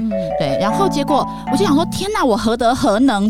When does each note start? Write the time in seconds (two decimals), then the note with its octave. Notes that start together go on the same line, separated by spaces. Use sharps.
0.11 C#5 E5
0.30 D5 F#5
0.50 C#5 E5
0.69 E3 A3 C#4 F#5 A5
1.08 G5 B5
1.47 B2 F#3 A3 F#5 A5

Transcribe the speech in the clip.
嗯。对，然后结果我就想说，天哪，我何德何能？